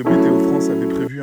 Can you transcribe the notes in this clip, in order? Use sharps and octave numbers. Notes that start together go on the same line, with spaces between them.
F#3 A3 C#4 E4 A4